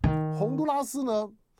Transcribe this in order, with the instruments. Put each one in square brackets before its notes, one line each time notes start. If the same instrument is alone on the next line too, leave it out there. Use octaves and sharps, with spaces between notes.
[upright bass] D#3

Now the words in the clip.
洪都拉斯呢，